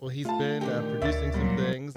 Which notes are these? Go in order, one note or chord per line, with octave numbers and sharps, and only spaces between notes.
A3 F4 F5 A5
A#2 D3 D#3 G4
D2 C#5 D5 E5 A6
A#2 F#3 G3